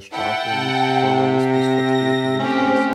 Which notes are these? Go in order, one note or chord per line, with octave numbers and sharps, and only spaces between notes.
E4 F#5 G5 A5
C3
A#6
A3 C4 C#4 G4